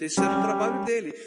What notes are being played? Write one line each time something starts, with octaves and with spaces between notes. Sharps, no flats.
G3 C#4 G4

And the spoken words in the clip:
Esse era o trabalho dele.